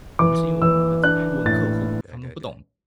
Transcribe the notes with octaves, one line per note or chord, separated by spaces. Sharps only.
E3 D6
E3 E6
D4 F#6
A2 A6